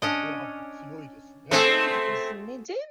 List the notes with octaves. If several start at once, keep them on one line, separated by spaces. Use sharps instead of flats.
C#4 D4 D#5
A3 C4 F#4 G#4 A4